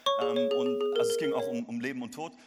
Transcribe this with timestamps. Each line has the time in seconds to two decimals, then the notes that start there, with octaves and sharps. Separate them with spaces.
0.06 C#5 C#6
0.21 G#4
0.36 C#5
0.51 G#4
0.66 G#4
0.81 G#4
0.96 A#4
1.10 A#4
1.24 A#4
1.40 C#5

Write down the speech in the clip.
ähm, und also es ging auch um, um Leben und Tod.